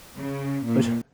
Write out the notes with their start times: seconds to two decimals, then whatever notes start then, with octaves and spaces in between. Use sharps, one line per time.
0.16 C#3
0.65 A#2